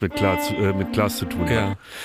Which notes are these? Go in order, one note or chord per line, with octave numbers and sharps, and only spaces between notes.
C4 D4
A#3
D4